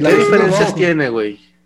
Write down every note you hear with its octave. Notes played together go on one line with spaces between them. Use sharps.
G#4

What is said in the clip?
la ¿Qué diferencias tiene, güey?